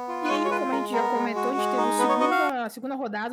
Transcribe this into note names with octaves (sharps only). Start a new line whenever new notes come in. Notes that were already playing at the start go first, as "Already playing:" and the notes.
Already playing: B3
F4
B4
G#3 C#5
C#5
F4 B4
G#3 A#4
B3 A#4
G#3
F#4
G#3
D#4
B3 B4
C#5
F#4 D#5
F5